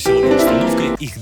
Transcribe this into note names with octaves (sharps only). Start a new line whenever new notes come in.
E3 G4
C4
E3
D4
E4
A#3 F4
E3